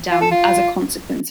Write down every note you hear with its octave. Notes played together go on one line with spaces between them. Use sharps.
F4
A4
F4